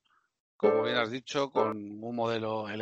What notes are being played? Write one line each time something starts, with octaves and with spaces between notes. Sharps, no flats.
D4 A4 C5
D4 A4 C5